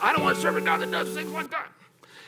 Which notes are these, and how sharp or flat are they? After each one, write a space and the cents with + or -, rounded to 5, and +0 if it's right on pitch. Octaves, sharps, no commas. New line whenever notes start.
F#3 +15 A4 +0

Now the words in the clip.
I don't want to serve a God that does things like that.